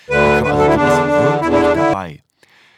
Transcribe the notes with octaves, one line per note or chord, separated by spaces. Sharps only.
D2 D3 B4
D2 D3 B4
A4
E4
E2 D3 D4
E2 D3
E2 D3 E4
E4
D4
D3 E4